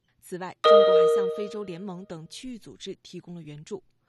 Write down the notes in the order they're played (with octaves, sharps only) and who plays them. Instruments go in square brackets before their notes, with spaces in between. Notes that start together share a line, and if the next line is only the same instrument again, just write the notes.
[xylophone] A#4 D#5 D#6